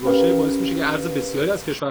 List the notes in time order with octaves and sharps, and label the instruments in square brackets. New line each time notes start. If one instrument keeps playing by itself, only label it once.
[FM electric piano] C#4 G4 A#4 B4 F5